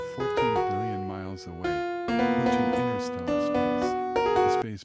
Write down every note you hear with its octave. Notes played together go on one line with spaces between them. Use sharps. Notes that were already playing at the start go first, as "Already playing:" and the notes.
Already playing: B4
G#4
A#4
F#4
F4
A#3
B3
B3
B3
D4
B3
F#4
A#4
G#4
F#4